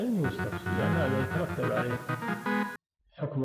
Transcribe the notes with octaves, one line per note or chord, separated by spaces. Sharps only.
F#2
F#2
F2
F#2
G#2
F#2
G#2
F#2
F#2
F2
F2
B2 D#3
D#3 F#3
B2
B2 D#3
A#3
F3 G#3
G#3 B3